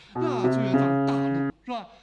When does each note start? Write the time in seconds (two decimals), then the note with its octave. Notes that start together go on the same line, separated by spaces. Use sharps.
0.15 B2
0.44 C3
0.74 C#3